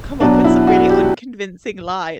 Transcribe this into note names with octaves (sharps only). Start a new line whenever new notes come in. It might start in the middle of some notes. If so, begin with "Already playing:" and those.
B2 F#3 D4
E4
F#4
G4